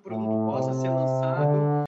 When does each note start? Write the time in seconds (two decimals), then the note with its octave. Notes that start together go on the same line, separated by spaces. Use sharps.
0.10 A2
0.52 C3
1.37 D3